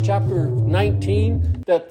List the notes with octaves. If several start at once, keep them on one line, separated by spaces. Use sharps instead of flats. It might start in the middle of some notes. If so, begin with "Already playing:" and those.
Already playing: A2
B2
C3
B2
A2
G2
F#2
G2
F#2
E2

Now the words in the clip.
chapter 19, that